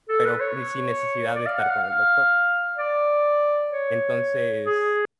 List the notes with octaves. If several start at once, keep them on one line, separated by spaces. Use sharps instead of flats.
A4
B4
C#5
D5
F5
F#5
F5
F5
D5
C#5
G#4